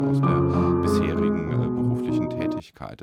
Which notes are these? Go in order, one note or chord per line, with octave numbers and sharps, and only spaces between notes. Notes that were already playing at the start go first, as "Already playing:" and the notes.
Already playing: C#3
F2 D6
F2 D6
G#3
G#3
B2
B2
D#4
D#4